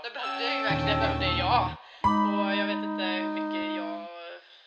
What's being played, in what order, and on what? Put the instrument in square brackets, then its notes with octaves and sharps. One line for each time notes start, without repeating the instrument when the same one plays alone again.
[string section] C#4 G5 A5 [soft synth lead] E6
[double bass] D#2 [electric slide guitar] A#2 D3 D#3
[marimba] G#3 D6 [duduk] D#4 [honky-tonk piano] B5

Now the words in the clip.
Det behövde eh, jag ju verkligen. Det behövde jag. Och jag vet inte hur mycket jag...